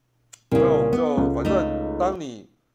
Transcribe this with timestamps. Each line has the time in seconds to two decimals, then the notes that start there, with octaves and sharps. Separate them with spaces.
0.51 C2 A#2 C#3
0.93 B3
1.15 C#2 A4
1.45 A3 D#4